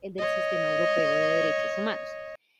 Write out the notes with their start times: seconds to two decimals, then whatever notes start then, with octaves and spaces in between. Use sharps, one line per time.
0.18 C#5 D#5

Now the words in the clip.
el del Sistema Europeo de Derechos Humanos.